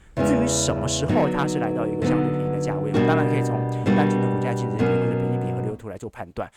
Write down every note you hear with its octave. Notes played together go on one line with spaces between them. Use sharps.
E2 C#3 E3 G#3 C#4
D3 F#3 B3 D#4
D3 F#3 B3 D#4
B2 G3 A#3 D4 F#4
B2 G3 A#3 D4 F#4
B2 F#3 A#3 C#4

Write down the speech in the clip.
至于什么时候它是来到一个相对便宜的价位，我们当然可以从单纯的股价净值比或者本益比和流图来做判断。